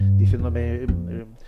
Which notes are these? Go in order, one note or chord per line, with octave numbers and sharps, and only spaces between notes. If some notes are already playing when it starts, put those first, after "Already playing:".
Already playing: G2
E2
F2